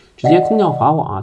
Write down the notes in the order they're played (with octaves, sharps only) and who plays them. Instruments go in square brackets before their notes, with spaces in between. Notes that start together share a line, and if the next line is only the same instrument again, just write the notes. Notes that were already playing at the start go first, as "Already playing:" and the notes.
[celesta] D5 D#5 F#5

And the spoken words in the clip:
直接空降法网啊。